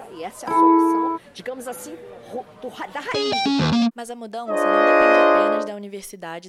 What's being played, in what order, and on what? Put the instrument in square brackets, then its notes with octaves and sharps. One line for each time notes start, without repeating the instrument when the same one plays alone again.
[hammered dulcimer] E4 A4
[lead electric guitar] G#4
G5
C#4
D#2
A#3
[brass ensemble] D4 F4 G#4 C5 C#5 D#5